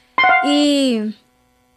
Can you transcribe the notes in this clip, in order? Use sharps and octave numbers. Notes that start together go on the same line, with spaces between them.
C6
F#5
F5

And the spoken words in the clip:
Y